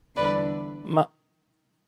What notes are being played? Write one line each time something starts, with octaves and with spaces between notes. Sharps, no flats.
E2 D3 G3 D4 B4 D5